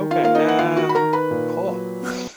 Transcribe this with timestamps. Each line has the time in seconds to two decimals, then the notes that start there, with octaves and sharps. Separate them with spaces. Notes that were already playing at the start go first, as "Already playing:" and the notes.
Already playing: D#3
0.11 F4 F5
0.24 A#3 F5
0.35 D#4 D#5
0.49 F#5
0.59 D#3 F4 F5
0.77 F#4 F#5
0.89 B5
0.95 D#3 A#4 A#5
1.13 B4 B5
1.31 A#2
1.67 F#3
2.03 B3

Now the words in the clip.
Okay, uh, goh.